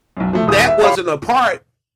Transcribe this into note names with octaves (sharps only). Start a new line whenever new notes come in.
B1 F#2
F3 A3
D#1 D#6
E5
G4 C#5 F5 B5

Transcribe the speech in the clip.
that wasn't a part